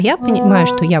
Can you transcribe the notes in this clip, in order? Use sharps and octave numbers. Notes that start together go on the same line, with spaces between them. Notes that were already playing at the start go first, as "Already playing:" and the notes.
B3
B4